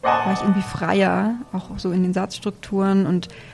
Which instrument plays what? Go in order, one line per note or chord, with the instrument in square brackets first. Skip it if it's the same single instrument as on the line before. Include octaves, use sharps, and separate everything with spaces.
[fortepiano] C5 D5 D#5 F#5 G#5 A5